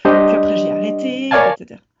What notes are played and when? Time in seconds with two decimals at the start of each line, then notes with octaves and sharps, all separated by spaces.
0.05 G3 D4 G4 C5 D#5
1.31 A#4 C#5 D5 F5 G#5 A5